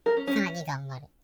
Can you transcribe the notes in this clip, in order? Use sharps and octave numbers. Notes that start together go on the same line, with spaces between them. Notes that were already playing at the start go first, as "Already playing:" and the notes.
A#4
C#4
C#4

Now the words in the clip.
さらに頑張る。